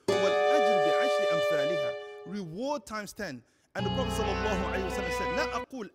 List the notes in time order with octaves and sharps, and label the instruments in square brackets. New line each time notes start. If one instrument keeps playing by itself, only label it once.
[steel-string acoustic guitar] G#4 F#5 [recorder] D5
[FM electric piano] B1 F#2 [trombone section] G3 A3 C4 [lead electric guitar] G#4
[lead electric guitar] B3
[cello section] B4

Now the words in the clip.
wal ajr bi ashri amthaliha. Reward times 10. And the Prophet ﷺ said, لا أقول